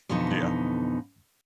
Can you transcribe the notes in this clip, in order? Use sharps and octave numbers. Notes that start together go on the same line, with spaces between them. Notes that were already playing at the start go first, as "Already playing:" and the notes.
F2 B2 D3 E3 B3 D#4